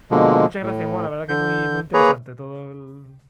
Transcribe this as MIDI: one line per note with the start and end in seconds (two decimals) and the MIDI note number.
0.11 0.46 47
0.11 0.46 50
0.11 0.46 53
0.11 0.46 56
0.11 0.46 58
0.62 1.06 45
1.29 1.80 50
1.29 1.80 91
1.94 2.11 58
1.94 2.11 68
1.94 2.11 71
1.94 2.11 73
1.94 2.11 82